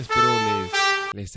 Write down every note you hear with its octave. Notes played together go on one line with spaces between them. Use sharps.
A4
G4